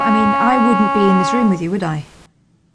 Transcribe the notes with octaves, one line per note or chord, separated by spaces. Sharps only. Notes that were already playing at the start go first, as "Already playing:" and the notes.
Already playing: C#4
C#4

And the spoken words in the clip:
I mean, I wouldn't be in this room with you, would I?